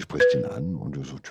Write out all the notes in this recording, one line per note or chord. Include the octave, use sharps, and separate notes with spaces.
B4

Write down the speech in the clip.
spricht ihn an und er sagt,